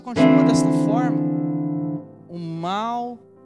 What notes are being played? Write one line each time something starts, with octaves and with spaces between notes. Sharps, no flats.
D3 E3 F3 C4 D4